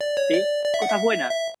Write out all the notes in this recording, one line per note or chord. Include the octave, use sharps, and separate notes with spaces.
D5
C#5
D5
D5
E5
F#5
E5
E5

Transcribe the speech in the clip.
¿sí? Cosas buenas.